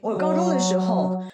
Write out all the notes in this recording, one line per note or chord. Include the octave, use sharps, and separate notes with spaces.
F#3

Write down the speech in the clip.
我高中的时候，